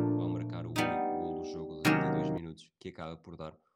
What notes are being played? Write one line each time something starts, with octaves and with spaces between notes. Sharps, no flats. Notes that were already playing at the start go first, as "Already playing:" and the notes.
Already playing: A#2 F3 A3 D4
G3 B3 D#4
C3 D#3 F#3 A#3 C#4